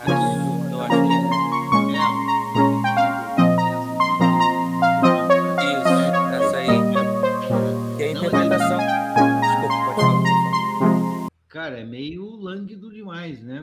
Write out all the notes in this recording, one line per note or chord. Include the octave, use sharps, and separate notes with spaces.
C#3 F3 A#3 C#4 G#5
C#3 F3 A#3 C#4 A#5
A#5
C6
C#6
A#2 G#3 C#4 C#6
A#5
C6
A#5
A#2 G#3 C#4 A#5
G5
F5
A#2 F3 C4 D#5
A#5
C6
A#2 F3 C4 A#5
A#5
F5
F3 C4 D#5
C#5
F5
F3 C4 D#5
C#5
C#5
A#2 G3 A#3 D#5
C#5
C5
A#2 G3 A#3
A#2 G#3 C#4 D#5
D#5
F5
G#5
G5
A#2 G#3 C#4 G#5
A#5
C6
C3 F3 G#3 C6
A#5
C6
C3 F3 G#3